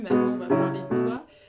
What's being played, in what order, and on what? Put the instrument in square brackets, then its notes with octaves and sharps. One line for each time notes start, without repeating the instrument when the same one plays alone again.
[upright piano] B2 G#3 B3 F#4
C#3 F#3 C#4 E4
B2 A3